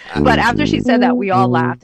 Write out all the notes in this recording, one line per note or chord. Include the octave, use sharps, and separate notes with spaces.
D2
G#1
B3
B2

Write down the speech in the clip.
But after she said that, we all laughed.